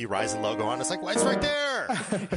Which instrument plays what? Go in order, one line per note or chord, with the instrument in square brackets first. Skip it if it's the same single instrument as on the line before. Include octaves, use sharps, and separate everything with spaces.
[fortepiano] C4 G4 [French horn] D#4
[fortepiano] F2 [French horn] F#3 [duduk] G3 [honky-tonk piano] A#3 D#4